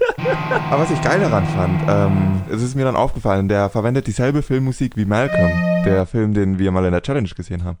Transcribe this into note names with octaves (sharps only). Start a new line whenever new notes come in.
D#3 F3
F3 D#5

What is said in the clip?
Aber was ich geil daran fand, ähm, es ist mir dann aufgefallen, der verwendet dieselbe Filmmusik wie Malcolm, der Film, den wir mal in der Challenge gesehen haben.